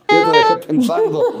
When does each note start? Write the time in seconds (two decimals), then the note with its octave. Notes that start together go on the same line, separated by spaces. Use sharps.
0.09 G#4
0.24 A4
0.33 A#4
0.43 A4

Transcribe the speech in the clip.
Yo te dejé pensando,